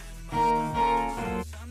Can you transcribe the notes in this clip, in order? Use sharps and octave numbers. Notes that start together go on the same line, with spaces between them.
D#3 A#3 D#4 A#4
A#3 C#4 F4 A4 A#4
F#3 A#3 F4 A4 C5